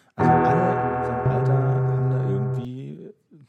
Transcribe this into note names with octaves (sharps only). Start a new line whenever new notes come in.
E2 B2
C3